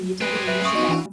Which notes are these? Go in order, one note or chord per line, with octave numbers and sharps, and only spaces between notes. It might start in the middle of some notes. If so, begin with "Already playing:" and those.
C4 G#4 B4
D6
B4 E5
C#4 E5 F5 C#6 D#6
B3 D#4 F#4 D#5
E3 D4 E4 F#5 G#5 B5